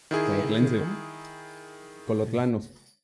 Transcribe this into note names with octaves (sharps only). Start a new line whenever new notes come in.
D#3 E4 G#4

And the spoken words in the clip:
Colotlense. ¿Cómo? Colotlanos.